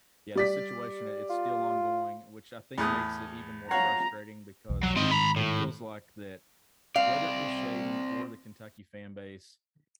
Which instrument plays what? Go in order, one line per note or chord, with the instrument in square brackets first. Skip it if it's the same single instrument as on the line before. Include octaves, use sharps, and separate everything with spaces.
[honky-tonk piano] G3 D5 B6
[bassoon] F4
[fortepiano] E2 A2 D#6
[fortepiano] C#5 F5 F#5 [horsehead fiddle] A#5
[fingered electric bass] B1 E2
[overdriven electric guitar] F#3
[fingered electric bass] G#2 D#3 [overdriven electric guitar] C4 D#5
[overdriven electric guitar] A#5 B5
A2
[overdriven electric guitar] C4 D5 [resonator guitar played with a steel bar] F5